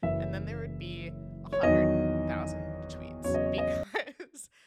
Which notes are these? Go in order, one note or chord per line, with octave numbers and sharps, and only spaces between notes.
F#1 F#2 E3 E5
C#5
E2 D#3 F#3 D#5
E2 C#3 F#3 C#5
D#5
C#5
D#5